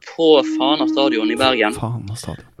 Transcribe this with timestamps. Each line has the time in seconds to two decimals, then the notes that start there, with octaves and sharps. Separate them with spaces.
0.21 D#4
1.30 G#4